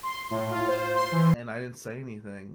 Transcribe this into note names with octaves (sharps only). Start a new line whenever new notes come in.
C6
A2
F4
C5
C6
E3